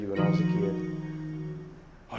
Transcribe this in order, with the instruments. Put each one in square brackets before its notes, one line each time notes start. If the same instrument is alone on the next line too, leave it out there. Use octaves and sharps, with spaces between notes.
[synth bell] D#3 F3 D#4 F#4 A#6 C#7